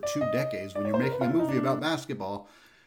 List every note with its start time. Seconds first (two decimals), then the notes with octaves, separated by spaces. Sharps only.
0.03 D5
0.21 D#5
0.75 D5
0.85 C#5
0.94 C5
1.03 A#4
1.12 B4
1.21 F4
1.30 E4
1.39 D#4
1.49 D4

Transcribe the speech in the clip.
two decades. When you're making a movie about basketball,